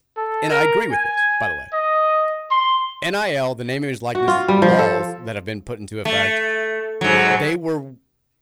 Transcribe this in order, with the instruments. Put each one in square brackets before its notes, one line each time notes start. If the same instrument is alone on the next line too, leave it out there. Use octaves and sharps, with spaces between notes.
[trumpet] A4
A#4
G#5
D#5
C6
[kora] F#4
F4
G3
F3
A4
[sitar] A3
G#2 F#3